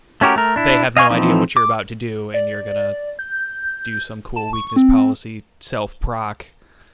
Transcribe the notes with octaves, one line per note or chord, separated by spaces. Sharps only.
A3 C#4 F#4 G4 A#4
A3 A#4
D4 E4
D#5 F5 G#5 C#6
E3 F3 C4 D#4
D6
D5
G6
A5
C#6
C4